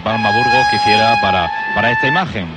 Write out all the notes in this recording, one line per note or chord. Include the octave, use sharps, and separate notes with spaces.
G#5
A5